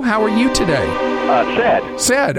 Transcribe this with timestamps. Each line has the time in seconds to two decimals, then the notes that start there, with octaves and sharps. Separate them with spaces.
0.14 B3 D4 D#4 G4 B4 C5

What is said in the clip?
How are you today? Uh, said. Said.